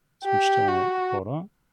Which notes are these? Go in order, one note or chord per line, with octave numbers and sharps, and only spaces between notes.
G4
F#4